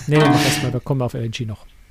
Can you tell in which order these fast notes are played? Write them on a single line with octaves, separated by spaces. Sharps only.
D#3 A3 D3